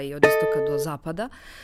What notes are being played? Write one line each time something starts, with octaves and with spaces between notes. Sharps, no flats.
A4 D#5